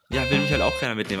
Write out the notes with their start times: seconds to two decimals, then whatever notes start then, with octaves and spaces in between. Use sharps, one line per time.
0.12 D2 C5
0.32 D3 G3
0.52 D2